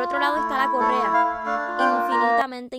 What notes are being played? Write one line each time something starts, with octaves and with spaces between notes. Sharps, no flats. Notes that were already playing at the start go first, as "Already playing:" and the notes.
Already playing: F4
E4
A3
E4
A3 A4
E4
F5
A3
D4 F5
F4
G5
A#3
A#3 A#5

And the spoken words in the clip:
otro lado está la correa, infinitamente